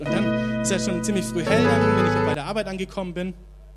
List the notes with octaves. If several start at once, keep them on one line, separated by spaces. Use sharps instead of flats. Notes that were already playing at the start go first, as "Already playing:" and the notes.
B2 A3 E4 B4 D#5
G#2 D#3 F#3 B3 A4 C#5
G#4 B4
A4
G#4
A4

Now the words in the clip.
Und dann ist ja schon ziemlich früh hell dann, wenn ich bei der Arbeit angekommen bin.